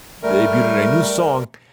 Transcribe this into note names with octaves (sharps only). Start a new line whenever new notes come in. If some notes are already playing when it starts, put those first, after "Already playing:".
G3 A3 A#4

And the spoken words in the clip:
debuted a new song